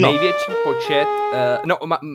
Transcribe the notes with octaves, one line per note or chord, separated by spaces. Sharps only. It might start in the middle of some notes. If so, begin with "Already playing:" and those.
D5
A#4
G#4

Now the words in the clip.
největší počet, uh, no má,